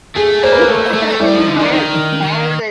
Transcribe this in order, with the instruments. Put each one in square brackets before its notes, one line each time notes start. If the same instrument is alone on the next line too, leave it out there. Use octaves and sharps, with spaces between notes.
[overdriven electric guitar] A3 [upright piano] G#4
[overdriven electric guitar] A#3 [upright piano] C5
[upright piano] B4
A#4
[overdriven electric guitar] A3 [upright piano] A4
[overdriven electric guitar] A3
[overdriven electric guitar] G3 [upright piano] E4
[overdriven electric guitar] F3
[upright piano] D#4
[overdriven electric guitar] D3
[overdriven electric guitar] D#3 [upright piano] D4
[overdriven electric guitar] D#3 [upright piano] D#4